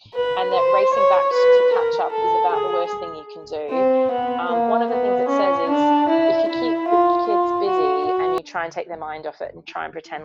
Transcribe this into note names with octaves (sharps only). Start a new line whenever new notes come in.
B4
C5
C#5
B4
A#4
A4
G#4
C4
B3
A#3
B3
C#4
D4
E4
E4
F4
F4
F#4
F#4